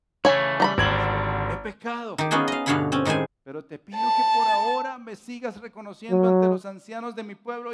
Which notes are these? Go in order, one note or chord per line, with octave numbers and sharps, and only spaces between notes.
C#3 E3 A3 C#5 G#5
G3 A#5 B5
G#1 D3 C4 G#6 F#7
D#3 G4
B3 C#4 D#4 F4 F#4 G#4
D#5 F5
G2 B2 D3 C#5 F5 B5
C4 C#4
A2 D#3 G#3 C5 G#5
A5
F#3